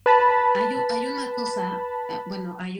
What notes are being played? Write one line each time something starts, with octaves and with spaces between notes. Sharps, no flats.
B4 A5 B5